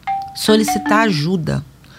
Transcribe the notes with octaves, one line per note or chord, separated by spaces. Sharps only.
G5
D4
F#5
D4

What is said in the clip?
solicitar ajuda.